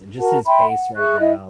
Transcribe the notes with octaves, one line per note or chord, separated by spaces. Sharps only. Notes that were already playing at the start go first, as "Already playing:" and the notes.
F#4 A#4 F#5 A5
E5 G5 B5 C6
F#5
G#4 E5 C#6 F#6
E4 D#5 E5